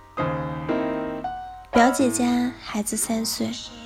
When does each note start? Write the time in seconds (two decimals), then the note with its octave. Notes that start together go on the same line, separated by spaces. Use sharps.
0.17 D#2 C#3 C5 D#6
0.68 D#3 A#3 C4 D#4 E4
1.24 F#5
1.73 C#5 D#5 F#5 B5 E6 F6
1.99 A2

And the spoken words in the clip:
表姐家孩子三岁，